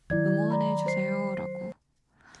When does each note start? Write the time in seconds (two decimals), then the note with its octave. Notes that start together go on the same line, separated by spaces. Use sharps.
0.10 D#3 F#3 E4 D5 G#6
0.51 D5 A#5 B5
0.86 C5 C7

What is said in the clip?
응원해 주세요. 라고